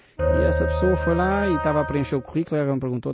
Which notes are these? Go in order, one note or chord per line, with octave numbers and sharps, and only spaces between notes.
D#2 D#4 C5 C#5